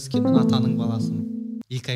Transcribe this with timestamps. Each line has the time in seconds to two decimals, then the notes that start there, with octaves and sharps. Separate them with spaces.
0.14 A2 B3
0.25 C4
0.31 E3 A3 B3
0.49 A2
0.67 E3
0.84 A2
1.01 E3